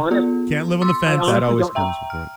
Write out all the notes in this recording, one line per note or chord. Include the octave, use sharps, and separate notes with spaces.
B3 F4 A4
C6 D6 E6
E5 G5 A#5
F6